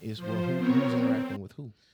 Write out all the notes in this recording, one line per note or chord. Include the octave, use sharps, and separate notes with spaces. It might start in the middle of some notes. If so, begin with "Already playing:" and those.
F3 C5
B3 C4 A#4 C#5
C4